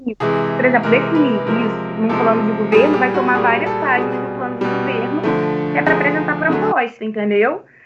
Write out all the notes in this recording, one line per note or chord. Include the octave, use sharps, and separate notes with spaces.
C3 E3 G#3 G#4
C3 E3 G#3 A#4
B4
C3 F3 G#3 A#4
C3 F3 G#3 A4
A#2 G3 G#4
G4
F#4
A#2 G3 G#4
A4
B2 G3 G#4
B2 G3
D3 F3 A3
D3 F3 A3 G#4
D3 F#3 A3